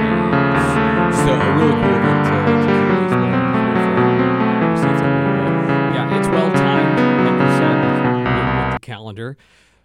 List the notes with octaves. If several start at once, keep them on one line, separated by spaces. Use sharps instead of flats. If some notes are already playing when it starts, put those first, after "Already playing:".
Already playing: D#2 C#3 A3
F3
C#3
D#2
A3
F3
D3
G2
A#3
G3
D3
G2
A#3
G3
F#3
B2
C4
A3
F#3
B2
C4
A3
E3
C#3
C#3
G3
E3
C#3
C#3
G3
F#3
C#3
D#4
B3
F#3
C#3
D#4
B3
B2
C2
C2